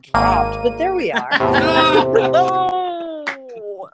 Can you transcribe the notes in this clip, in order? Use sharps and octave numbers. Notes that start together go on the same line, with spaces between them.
G#1 A#3 D#7
E2 A2 C3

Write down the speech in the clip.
dropped. But there we are. oh,